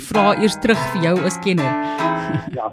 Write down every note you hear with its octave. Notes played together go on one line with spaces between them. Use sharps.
G2 D#3 G#3 F5 G#5
C3 G#3 A3 B3
F3 F#3 C#4
D3 A3 D4 A5
E3 A3 C4 D#4 E4 G#4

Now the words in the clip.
vrae eers terug vir jou as kenner. ja,